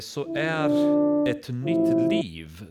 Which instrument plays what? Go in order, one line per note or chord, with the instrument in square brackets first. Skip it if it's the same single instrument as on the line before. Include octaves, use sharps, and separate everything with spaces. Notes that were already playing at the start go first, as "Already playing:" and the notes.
[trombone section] F2 D3 F3 E4
D4
A1 A2 F3 E4